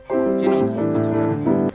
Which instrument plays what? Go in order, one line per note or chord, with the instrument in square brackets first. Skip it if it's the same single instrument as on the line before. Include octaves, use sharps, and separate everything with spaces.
[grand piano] C4 E4 G4 C5
G3
C4 E4 G4 C5
A2
E3 A3 D4
A2
E3 A3 D4
D3
G3 B3 E4